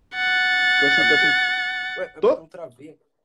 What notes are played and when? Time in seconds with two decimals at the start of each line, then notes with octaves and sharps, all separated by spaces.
0.15 F#5 A6